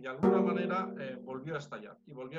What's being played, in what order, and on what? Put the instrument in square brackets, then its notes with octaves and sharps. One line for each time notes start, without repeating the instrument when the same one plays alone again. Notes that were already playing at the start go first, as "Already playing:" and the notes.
[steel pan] G3 A#3 F#4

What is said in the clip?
de alguna manera eh, volvió a estallar. Y volvió